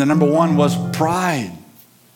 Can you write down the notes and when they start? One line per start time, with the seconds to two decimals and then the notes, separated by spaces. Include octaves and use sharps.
0.09 F3 C#6
0.34 D#5 F#5 C#6
0.51 A2 C3
0.84 F4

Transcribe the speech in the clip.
the number one was pride.